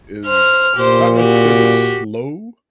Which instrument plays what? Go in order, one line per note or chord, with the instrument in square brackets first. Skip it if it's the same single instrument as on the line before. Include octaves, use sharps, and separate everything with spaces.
[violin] C5 F6
[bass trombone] A#2 [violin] G4 C5
[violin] F#4 G4